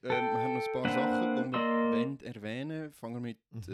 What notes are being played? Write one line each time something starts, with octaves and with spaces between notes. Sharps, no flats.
A4 G5
A#3 C4 D4 B4 F#5
A#3 D5 D#5 C6 E6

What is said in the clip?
Ähm, wir haben noch ein paar Sachen, die wir wollen erwähnen Fangen wir mit mhm.